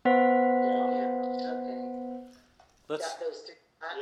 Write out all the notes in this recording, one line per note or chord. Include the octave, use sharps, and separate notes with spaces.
B3 B4 C5 F#5 B6